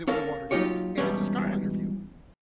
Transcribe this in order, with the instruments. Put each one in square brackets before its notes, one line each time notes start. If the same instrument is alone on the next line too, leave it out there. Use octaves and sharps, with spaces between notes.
[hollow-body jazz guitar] C#4 A4 A#4 F5
F#3 A#3 D#4 F4 G4 C#5
E2 G#2 B2 G3 B3 C#4